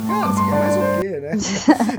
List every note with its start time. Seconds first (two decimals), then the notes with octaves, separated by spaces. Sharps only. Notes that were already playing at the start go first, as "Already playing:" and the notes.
Already playing: A2
0.09 C6
0.23 G2 D6
0.37 C6
0.52 D3 D5
0.66 D5
0.81 C5